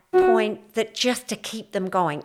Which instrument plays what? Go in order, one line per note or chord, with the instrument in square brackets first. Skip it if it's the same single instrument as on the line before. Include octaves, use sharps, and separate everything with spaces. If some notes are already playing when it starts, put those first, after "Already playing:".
[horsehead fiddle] F#4